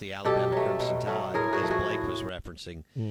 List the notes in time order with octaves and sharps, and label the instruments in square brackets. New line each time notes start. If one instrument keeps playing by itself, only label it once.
[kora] B2 G4 A4
F#3 A3
B2
F#3 A3
A2 G#4 A#4
F#4 G#4
F3 A3
F#4 G#4
A2